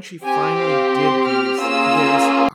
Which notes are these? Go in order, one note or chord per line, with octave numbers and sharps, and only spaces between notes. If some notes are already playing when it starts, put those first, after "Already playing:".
C4 G4 G#5
F5
C6
F6
A#3 C#4 F4 G#4 E6